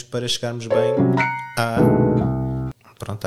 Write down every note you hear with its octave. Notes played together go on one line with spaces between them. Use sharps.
A4 C5 C#5
C3 F#3 G3 C#4
A#5 F#6 C7 C#7
C2 G2 B2 D#3 G#3 A3
C2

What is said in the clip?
para chegarmos bem à, pronto,